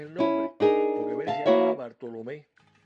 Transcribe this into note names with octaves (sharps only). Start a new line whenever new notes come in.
C#4 E4
D4 D#4 G#4 A#4
E5 F5 A5
A#3 E4 F#4 C#5 E5